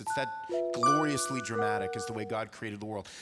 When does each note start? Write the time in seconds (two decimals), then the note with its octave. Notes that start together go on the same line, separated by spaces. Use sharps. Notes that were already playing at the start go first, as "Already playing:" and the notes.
0.07 A5 F#6
0.49 F4 B4 E5
0.83 D6 F#6
1.55 A#4 F#5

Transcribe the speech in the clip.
It's that gloriously dramatic, is the way God created the world.